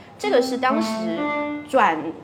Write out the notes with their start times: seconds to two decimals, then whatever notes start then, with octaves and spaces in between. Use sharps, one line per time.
0.23 C4
0.70 A3
1.17 D4